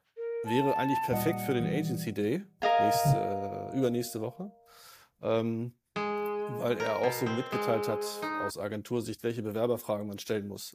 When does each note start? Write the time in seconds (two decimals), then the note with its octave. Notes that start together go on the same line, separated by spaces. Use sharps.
0.17 A#4
0.46 A5
1.11 A#2 G3 D#5 F#5
1.60 E3 G3
2.62 A#4 D#5 F5 G#5
5.96 G#3
6.80 A#4
7.03 B2
7.26 C4
7.52 G#3
8.22 D#4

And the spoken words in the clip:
Wäre eigentlich perfekt für den Agency Day, nächste, äh, übernächste Woche. Ähm, weil er auch so mitgeteilt hat aus Agentursicht, welche Bewerberfragen man stellen muss.